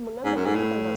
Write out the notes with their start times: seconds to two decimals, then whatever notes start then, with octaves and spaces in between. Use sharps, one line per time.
0.25 G#2
0.36 F#2
0.45 G#2
0.55 A2